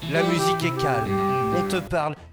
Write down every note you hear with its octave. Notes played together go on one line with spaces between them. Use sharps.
E3
G3 G4
E4
E3 G4
C3 E4
G4
G4
A4
G2 G4
G2
C3
A2
G2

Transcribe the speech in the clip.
La musique est calme. On te parle